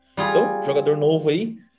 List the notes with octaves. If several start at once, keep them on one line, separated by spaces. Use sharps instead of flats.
G3 F4 G#4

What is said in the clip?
Então, jogador novo aí